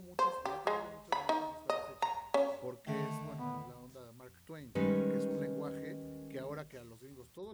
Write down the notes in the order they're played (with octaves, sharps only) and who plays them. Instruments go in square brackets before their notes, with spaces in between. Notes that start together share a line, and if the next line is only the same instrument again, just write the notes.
[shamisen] C5
G4
G#3
B5
D#4
D#5
A#5
C#4
[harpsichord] D3 D#3 [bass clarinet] A3
[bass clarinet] B3
[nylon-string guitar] D#3 G3 G#3 C#4 B4